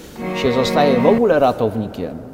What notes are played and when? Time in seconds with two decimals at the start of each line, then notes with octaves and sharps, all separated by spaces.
0.19 D#3 F#3 A#3